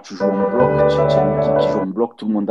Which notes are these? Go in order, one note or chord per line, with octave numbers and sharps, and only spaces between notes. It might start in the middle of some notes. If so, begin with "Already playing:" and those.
G3 B4 D5
B4 D5
D2 G4 B4
B4 D5
D3 C#5 E5
D5 F#5
D4 C#5 E5
B4 D5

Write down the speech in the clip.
Tu joues en bloc, tu, es une équipe qui joue en bloc, tout le monde